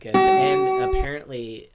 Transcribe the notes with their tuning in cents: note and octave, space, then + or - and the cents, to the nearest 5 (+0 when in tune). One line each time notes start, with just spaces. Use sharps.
F#4 +45